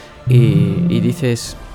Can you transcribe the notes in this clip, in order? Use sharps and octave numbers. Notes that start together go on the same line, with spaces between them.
B2
C3
D3
E3
F3